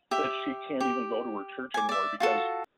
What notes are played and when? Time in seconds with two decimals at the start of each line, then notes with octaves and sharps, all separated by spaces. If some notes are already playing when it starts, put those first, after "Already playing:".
0.11 G4 E5
0.80 G4
1.74 G#5 D6
1.89 D5 E5
2.20 F4 F#4 A4